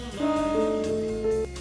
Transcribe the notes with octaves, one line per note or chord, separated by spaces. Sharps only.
D4 D#4
A3
A3
A4